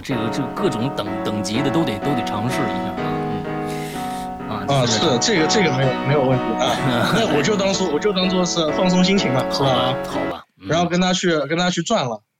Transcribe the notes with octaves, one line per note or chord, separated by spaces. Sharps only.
C#3 F#3 A3 D#4
C#3 F#3 A3 D#4
A2 F#3 C#4 E4
A2 F#3 C#4 E4
F#3 B3 E4
F#3 B3 E4
D#3 G#3 B3
D#3 G#3 B3
C#3 F#3 B3
C#3 F#3 B3
B2 F#3 A3 D#4 F#4
B2 F#3 A3 D#4 F#4
F#3 B3 D#4 F#4
F#3 B3 D#4 F#4
B2 F#3 B3 E4
B2 F#3 B3 E4
F#3 A3 E4
F#3 A3 E4
F#3 A3 C#4 E4
F#3 A3 C#4 E4
C#3 F#3 C#4 E4
C#3 F#3 C#4 E4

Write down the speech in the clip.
这个这个各种等等级的都得都得尝试一下啊，嗯啊啊，是这个这个没有没有问题啊。那我就当做我就当做是放松心情嘛，是好吧吧？好吧，嗯然后跟他去跟他去转了，